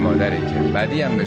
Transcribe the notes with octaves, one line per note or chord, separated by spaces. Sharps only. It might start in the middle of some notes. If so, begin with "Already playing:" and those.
Already playing: G2 D3 A3 D#4 F#4 G4 F#5 G5
D#2 D#3 F#3 A4 A5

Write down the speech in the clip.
مادری که بدی هم به